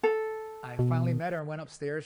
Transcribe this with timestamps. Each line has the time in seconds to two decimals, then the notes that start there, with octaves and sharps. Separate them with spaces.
0.03 A4
0.79 B2